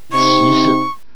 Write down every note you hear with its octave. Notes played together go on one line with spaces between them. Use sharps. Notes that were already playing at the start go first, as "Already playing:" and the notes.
C3 C4 D#4 C#6